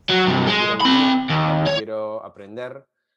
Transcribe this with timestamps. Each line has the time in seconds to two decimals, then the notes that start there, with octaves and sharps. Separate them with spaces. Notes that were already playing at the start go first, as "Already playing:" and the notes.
0.09 F#3
0.27 G2 C3
0.47 G#3
0.81 C4 B5
1.29 D#2
1.66 C#5